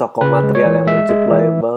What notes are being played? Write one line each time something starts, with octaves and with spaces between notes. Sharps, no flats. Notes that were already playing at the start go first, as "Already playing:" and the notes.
C#3 B4
G#3
C#5
E3
G#3 E5
G#3
E3